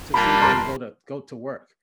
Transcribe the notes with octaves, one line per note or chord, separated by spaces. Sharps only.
G3 A#3 D4 F4 A5 B5
A#5 C6